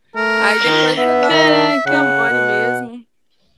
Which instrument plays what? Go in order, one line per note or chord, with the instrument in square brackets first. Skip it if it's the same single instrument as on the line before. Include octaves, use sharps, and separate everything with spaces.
[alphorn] A3 [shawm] A#4
[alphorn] D#3
[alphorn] B3 [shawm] E5
[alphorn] D#3
[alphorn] C#3 [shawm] F#5
[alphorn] B2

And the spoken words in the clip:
Aí depois agora Caraca. namore mesmo.